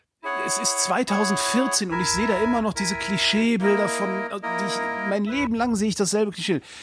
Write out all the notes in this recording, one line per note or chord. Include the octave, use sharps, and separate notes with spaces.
E4 G#4 C#5 F#5
E4 G#4 C#5 F#5
E4 A#4 E5 G#5
E4 A#4 E5 G#5
A#3 E4 A#4 D#5
A#3 E4 A#4 D#5
E4 B4 E5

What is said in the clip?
es ist 2014 und ich sehe da immer noch diese Klischeebilder von, die ich, mein Leben lang sehe ich dasselbe Klischee.